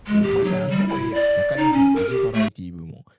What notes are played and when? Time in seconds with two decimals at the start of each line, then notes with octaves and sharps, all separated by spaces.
0.07 G#3
0.23 G4
0.44 F#3
0.70 G3
0.88 E4
1.14 D5
1.57 D#4
1.73 C#4
1.96 A#4
2.10 G4
2.33 A3